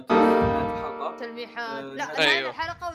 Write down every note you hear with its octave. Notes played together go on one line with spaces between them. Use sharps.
G3 A#3 D#4 A4 D#6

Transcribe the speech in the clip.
tease في نهاية الحلقة تلميحات آه، لا أيوه. نهاية الحلقة